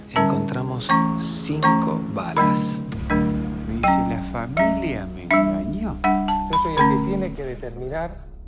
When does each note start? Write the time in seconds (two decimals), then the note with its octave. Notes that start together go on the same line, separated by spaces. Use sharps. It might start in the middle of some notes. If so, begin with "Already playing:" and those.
0.16 D3 G3 C#4 A5
0.89 E3 A3 C#4 C#6
1.63 E3 A3 C#4 C#6
2.37 D3 F#3 A3 D4 B5
3.10 D3 F#3 A3 D4
3.83 F#3 C#4 G5
4.57 F#3 C#4 E5
5.31 G3 D4 E5
6.04 G3 D4 F#5
6.28 A5
6.53 B5
6.77 D3 A3 C#4 B5